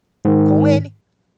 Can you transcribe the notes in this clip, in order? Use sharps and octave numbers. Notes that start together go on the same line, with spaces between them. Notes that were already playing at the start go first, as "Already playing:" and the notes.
G#2 D#3